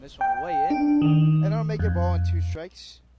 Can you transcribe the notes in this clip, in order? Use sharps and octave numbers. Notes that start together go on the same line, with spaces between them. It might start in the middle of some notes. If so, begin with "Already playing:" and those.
G5
D4
D#3
F2